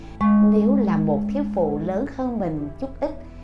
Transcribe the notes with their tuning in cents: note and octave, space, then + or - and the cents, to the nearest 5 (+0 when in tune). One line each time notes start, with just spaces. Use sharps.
G#3 +0 C#6 +0